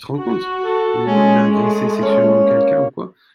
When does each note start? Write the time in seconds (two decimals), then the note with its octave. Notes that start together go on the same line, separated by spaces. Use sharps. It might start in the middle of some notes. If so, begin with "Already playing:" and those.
0.17 F#4
0.64 A4
1.06 G#3 C#4
1.49 A3
2.01 C#4 C#5
2.43 A#3